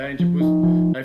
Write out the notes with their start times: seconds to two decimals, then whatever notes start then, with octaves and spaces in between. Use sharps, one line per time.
0.20 F3
0.41 D#4
0.63 F3